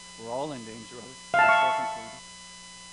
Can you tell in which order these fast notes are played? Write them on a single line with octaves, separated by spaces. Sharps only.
F5 A5 E5 C#6